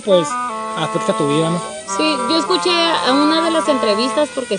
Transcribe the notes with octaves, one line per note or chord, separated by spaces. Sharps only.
D4
B3
A3
G3
G3
F3
G3
F3
G3
G3
A3
G3
A3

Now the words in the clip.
pues afecta tu vida, ¿no? Sí, yo escuché a una de las entrevistas porque